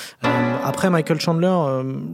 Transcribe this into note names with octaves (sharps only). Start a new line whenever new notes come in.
G#3 B3 C#4 D4 E5